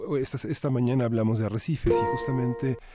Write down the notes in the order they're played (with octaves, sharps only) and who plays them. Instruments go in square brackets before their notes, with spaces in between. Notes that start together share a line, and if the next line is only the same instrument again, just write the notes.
[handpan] F4 A#4